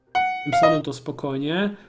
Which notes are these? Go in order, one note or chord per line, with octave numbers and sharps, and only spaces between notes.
F#5
F5
D#5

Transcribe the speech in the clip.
tym Sonem to spokojnie.